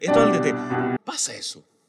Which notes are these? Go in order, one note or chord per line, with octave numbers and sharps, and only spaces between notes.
C2 B2 G3 D4 D5
C2 B2 G3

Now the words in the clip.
Esto al DT. Pasa eso.